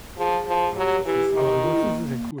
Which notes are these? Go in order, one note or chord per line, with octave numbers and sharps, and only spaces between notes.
F3 G#4
F3
F#3 G4
E3 G4
D#3
F4
E4
B3
A#3